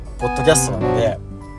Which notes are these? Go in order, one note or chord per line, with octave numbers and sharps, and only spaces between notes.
B3 G#5
C3
A2
B2 F3 F#3 D4 F#4